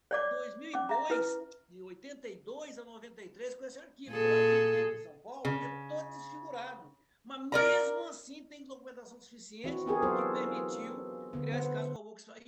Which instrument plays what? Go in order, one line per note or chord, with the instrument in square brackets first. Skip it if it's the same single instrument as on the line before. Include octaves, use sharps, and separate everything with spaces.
[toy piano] C#5 D5 D6
C#4 D6
E5 A#5
E4 B4
[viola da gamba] A#2 G#4 A4
[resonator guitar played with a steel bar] C#3
A#4 D5 A#5
[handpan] E3 C4 E4 F#4
B3 C4 D4 G4 G#4 A#4
F#3 B3 D4 F4 A4 C5
D3 B3
B3 C5 F#5